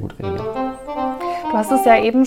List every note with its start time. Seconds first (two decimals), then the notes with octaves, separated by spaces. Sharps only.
0.23 G3
0.39 A3
0.55 C4
0.88 D4
0.96 C4
1.20 F4
1.44 D#4
1.69 G4
1.83 G4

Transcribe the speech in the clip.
gut reagiert. Du hast es ja eben